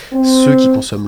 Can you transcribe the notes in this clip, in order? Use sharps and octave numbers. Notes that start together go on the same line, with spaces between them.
C4